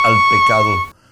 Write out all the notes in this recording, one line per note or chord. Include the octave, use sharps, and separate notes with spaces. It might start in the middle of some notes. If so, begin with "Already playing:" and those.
Already playing: C#6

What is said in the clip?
al pecado.